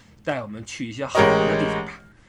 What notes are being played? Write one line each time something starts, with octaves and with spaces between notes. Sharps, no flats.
A1 G#3 G4 A#4 C#5 D#5